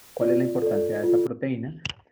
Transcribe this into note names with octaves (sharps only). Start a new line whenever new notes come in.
F4 D5
A4 D5
F4